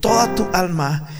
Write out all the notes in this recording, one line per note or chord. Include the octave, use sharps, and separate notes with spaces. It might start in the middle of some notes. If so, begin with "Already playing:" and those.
F2 C3 G3 G4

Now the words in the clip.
toda tu alma